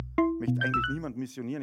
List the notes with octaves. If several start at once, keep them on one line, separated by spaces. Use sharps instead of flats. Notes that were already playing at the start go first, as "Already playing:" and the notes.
Already playing: B1
E4 C6
B2
G6
B1 E6
F#6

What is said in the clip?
Ich möchte eigentlich niemand missionieren.